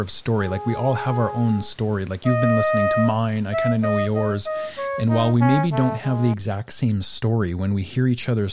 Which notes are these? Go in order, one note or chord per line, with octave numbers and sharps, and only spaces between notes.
G#4
D#5
E5
D#5
D#5
D#5
C#5
D#4
C#4
A3
G#3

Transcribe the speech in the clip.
of story. Like, we all have our own story. Like, you've been listening to mine, I kind of know yours. And while we maybe don't have the exact same story, when we hear each other's